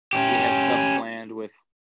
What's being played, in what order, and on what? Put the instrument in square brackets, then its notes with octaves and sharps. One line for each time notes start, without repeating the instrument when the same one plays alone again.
[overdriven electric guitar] C#4 G4